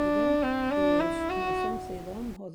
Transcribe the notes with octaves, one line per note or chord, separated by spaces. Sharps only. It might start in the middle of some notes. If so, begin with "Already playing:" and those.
Already playing: D4
C4
D4
E4
F#4